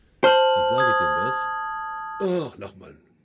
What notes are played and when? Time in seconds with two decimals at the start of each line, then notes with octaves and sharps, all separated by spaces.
0.24 C5 A5 F6 F#7
0.78 D#6 G#6